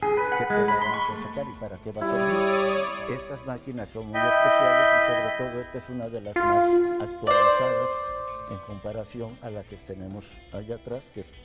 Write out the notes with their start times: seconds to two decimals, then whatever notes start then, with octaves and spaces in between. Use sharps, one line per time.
0.03 G#4
0.17 B4
0.32 F#5
0.50 G#3
0.68 B5
0.82 C6
0.94 C#6
1.08 A3
2.01 G3 E4 C#5 D5 D#6
4.14 E4 D#5 E5 G5
6.36 F4
7.27 C5 D5